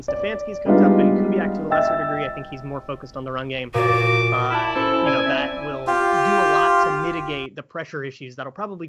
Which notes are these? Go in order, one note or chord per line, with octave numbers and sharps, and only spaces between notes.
D5
G3 G#3 B3 D4 D#4 F4
D#5 E5 G5 E6 A6
A#2 F#4 D5 D6
E4 A5 B5
C#4 E4 A4 C5
D5 G#5 D7
C4 E5
F4 G4